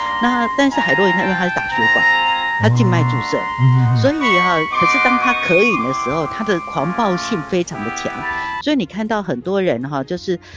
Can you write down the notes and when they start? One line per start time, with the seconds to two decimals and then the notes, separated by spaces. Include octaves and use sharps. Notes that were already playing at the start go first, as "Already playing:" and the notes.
Already playing: G3 A#3 D4 A#5 C6
0.71 C4 F4 G#5 A#5
1.21 G5 A5
1.71 C4 F4 G#5 A#5
2.71 A3 D4 F#4 A#5 C6
3.71 B3 D#4 F#4
4.21 B5 C#6
4.71 B3 D#4 F#4 C6 D6
5.21 C#6 D#6
5.72 B3 E4 G4 C6 D6
6.22 C6 D6
6.72 A3 C#4 F4
7.72 B3 E4 G4
8.22 A5 B5